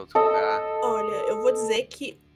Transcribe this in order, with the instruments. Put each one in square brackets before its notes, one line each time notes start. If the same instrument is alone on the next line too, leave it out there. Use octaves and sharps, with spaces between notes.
[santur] A4 D#5 E6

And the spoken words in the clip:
outro lugar? Olha, eu vou dizer que